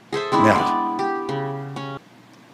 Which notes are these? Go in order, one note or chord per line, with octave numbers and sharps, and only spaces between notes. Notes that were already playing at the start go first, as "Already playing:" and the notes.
G#4 A4 C5 E5
G#3 C4 D4 E4
B3 D5
G4
C#3
C#4